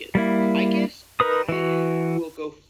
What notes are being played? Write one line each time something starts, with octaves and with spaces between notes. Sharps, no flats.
G3 A#3 E4
D#4 A#4 B4 D#6
E3 F#4